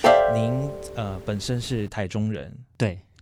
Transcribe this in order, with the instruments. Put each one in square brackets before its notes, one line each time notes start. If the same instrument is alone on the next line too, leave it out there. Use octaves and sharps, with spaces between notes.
[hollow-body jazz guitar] G4 A4 C5 D5 E5 F5